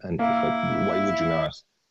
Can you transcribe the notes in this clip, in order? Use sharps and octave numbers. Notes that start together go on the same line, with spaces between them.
A#3 E4